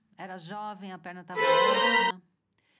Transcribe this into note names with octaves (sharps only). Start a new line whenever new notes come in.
A4 B4 C5 B5
A#3 A#5 G6